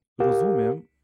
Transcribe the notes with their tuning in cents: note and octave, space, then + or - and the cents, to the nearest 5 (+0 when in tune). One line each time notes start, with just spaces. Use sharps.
G4 +0 A#4 -5 F5 +30